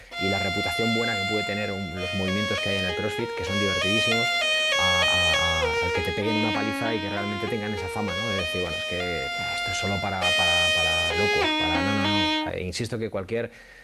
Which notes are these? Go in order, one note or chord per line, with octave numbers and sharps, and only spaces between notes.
F5
D#5
C#5
D#5
G#4
A#4
C#5
D#5
F5
D#5
C#5
D#5
C#5
A#4
G#4
D#4
C#4
D#4
F4
G#4
A#4
C#5
D#5
D#5
F5
D#5
G#4
D#4
C#4
D#4